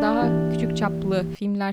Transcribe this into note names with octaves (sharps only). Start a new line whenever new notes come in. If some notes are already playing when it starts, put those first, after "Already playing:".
Already playing: D4
E3 A#3 E4 G4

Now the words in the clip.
daha küçük çaplı filmler